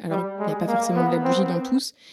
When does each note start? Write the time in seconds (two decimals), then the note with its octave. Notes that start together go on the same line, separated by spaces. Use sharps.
0.11 G3
0.39 G#3
0.68 A#3
0.96 B3
1.24 C4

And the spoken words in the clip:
Alors, il n'y a pas forcément de la bougie dans tous,